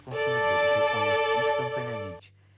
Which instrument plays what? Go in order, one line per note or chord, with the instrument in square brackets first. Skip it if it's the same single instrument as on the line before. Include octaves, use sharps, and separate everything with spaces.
[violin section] A4 D5